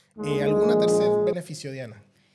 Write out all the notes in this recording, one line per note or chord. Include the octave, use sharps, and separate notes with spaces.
D#2 D3 G#3
A#1 A#2